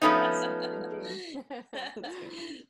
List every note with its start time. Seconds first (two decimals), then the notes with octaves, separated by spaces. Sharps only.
0.02 F3 A3 B3 C#4 D#4